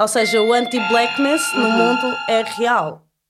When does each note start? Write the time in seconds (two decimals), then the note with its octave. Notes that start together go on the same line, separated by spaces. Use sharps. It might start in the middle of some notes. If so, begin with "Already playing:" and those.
0.18 F5
0.77 G#5 A5 F6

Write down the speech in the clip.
Ou seja, o anti-blackness uhum. no mundo é real